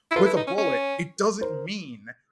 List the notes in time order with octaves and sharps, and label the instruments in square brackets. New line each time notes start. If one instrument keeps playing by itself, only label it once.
[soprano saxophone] E4
[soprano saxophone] F4 [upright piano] A4 B4
[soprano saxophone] E4
D#4
C#4
C#4
[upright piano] A#4 C5